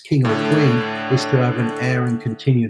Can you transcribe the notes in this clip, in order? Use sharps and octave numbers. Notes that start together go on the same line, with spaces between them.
A2 D3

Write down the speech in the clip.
king or queen, is to have an heir and continue